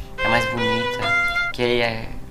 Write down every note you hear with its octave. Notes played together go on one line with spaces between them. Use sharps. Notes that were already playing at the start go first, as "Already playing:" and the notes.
C5
B4
F5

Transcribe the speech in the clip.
tá mais bonita. Porque aí é,